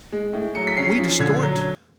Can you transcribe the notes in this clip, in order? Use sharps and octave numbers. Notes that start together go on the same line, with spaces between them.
G#3
A2
F#3 C#7
B6
C#4 C7
F3
D3 G#6
F#3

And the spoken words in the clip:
and we distort